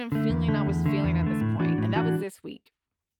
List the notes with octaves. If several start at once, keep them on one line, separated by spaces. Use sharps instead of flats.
D3 A3
E2
D3 A3
E2
D3 A3
E2
D3 A3
A2
E3 D4 F#4
A2
E3 D4 F#4